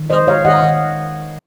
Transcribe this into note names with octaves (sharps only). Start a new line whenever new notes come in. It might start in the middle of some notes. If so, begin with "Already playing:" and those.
Already playing: D#3
G#3 C5 D#5
G#3 C#5 F5
D#3 D#5 F#5
D#3